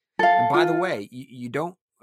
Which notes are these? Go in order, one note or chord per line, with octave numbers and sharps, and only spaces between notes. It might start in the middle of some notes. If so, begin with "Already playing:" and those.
A4 F5
F4